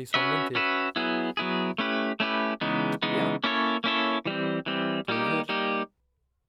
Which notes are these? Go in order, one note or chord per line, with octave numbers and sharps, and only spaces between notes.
C#4 F#4 B4 E5
C#4 F#4 B4 E5
F#3 B3 E4 G#4
F#3 B3 E4 G#4
A3 C#4 E4 G4 B4
A3 C#4 E4 G4 B4
C#3 E3 G#3 B3 D#4
C#3 E3 G#3 B3 D#4
A#3 C#4 E4 A4 C#5
A#3 C#4 E4 A4 C#5
E3 G3 C4
E3 G3 C4
G3 A#3 D#4 G4
G3 A#3 D#4 G4